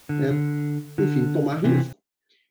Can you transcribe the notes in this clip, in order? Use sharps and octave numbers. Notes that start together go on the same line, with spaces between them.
D3
D3
D3
C3 E3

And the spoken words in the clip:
é, enfim, tomar risco.